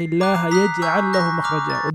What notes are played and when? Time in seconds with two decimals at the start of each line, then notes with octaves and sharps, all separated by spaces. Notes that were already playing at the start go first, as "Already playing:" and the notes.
Already playing: C7
0.21 A#5 D6 F#6
0.51 A#5 D#6 F#6 B6
0.82 G#5 C#6 E6 G6
1.13 C#6 F#6 A#6
1.44 A#5 D6 F6
1.70 A6
1.75 C#6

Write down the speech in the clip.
اللَّهَ يَجْعَلْ لَهُ مَخْرَجًا Och